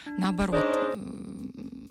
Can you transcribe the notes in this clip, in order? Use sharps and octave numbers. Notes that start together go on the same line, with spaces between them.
D4
G#2 C#4 D4 G#4 C5 D#5